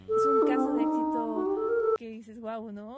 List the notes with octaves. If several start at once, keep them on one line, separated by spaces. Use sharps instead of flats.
A4
D4
C4
D4
D#4
F#4
G4
A4
A#4
A4